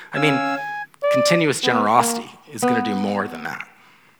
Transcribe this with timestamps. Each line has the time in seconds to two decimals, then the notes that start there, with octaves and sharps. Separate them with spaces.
0.15 C#4 F5 G#5 E6
0.56 G#5
1.03 D5
1.64 B3
1.97 A#3
2.62 B3